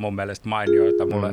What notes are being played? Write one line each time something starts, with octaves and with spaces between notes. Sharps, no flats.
F4 G#4